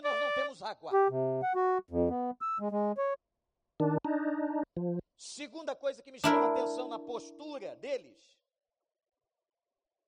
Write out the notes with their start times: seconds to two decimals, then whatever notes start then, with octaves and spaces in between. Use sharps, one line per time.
0.04 D5
0.93 G4
1.09 C3
1.43 F#5
1.55 F#4
1.91 F2
2.10 B3
2.41 E6
2.60 G#3
2.71 G#3
2.98 C#5
3.80 D#3 D4
4.05 D4 D#4
4.77 F3
6.24 D4 E4 A#4